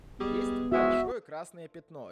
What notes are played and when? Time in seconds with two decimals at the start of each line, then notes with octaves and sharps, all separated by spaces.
0.20 G3 G#3 B3 G#4
0.72 E3 F3 G#3 F#4 E5